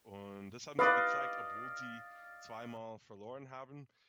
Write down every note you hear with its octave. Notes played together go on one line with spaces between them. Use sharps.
B4 D5 D#5 F5